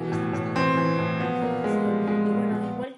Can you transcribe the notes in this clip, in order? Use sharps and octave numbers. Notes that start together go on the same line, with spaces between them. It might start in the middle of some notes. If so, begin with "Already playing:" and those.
Already playing: B2 E3
A2
A2
E3 C4
E3
A2
F3 B3
A#2 A#3
A#2 G#3
F3 G3
F3 G#3
A#2
F3 B3